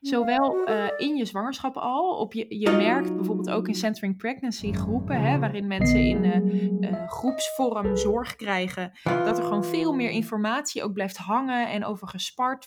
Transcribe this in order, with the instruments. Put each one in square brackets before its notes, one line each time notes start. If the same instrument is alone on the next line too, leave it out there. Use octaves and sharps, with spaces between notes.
[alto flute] C#4
F5
D#5
F#4
A4
D5
[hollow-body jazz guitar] F#3 D#4 F4 D#5
[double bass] G#1 F#2
C#3 F3
[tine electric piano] A#1 D3 E3 B3 D#5 C7
F#3 G3 A#3 E4 G#4
E5
D#5
C2 G#4 A4 B4
[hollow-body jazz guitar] E3 F4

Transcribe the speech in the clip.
Zowel uh, in je zwangerschap al. Op je, je merkt bijvoorbeeld ook in Centering Pregnancy groepen, hè, waarin mensen in uh, groepsvorm zorg krijgen, dat er gewoon veel meer informatie ook blijft hangen en over gespart